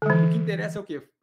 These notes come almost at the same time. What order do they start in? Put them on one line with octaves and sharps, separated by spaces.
D3 G#3 E3